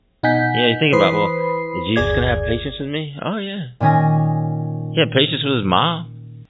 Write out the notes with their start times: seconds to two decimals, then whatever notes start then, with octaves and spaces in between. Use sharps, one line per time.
0.23 B2 D#4 F#5 G#5 G6 B6
0.93 E3 B4 C5 B5 D#6 C7
1.96 G1 D#2 G#4 D5 G#6
3.80 A#2 D#3 C#4 G#5 A#6